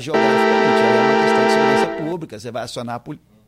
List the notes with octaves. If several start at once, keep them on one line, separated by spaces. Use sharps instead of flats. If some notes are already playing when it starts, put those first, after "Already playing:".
A3 E4 G4 A#4